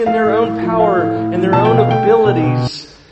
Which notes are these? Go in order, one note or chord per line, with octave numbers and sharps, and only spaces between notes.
A3 F5
A2
A2
F3
A3 F5
A2
A2
F3
B2 A5
G5
B2
F5
A3 G5
A3
B2
B2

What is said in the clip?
in their own power and their own abilities